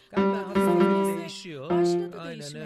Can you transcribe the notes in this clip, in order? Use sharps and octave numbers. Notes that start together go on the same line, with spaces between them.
G3
G3
F3
G3
F3